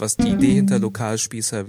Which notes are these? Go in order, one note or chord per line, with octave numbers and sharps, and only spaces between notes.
A#3
G3
C#4
G3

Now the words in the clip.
Was die Idee hinter Lokalspießer?